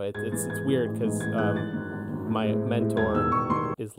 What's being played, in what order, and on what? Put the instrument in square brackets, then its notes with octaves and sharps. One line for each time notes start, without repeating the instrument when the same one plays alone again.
[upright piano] G#2 G#6
E3 G#3 A6
G#2 G#6
E3 G#3
A1
G#2 E3 G#3 D#4
A1 G#6
G#2 E3 G#3 D#4 F#6
G#1 A6
F#2 D#3
G#1
F#2 D#3
A2
G#3 C4 E4
A2
G#3 C4 E4
E1 G#6
E2 D#3 E6
E1 C#6
D#3 C6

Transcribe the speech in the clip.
It's it's it's weird cuz um my mentor is